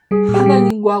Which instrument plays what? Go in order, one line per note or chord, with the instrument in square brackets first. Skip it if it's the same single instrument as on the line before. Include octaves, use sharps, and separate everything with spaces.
[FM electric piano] G3 [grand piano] G#4
[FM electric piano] A#2
[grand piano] G4
[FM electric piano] G3